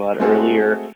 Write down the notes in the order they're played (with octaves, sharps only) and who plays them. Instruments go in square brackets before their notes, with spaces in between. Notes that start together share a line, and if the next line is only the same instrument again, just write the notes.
[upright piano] G#3 A3 C4 F#4 G#4 A4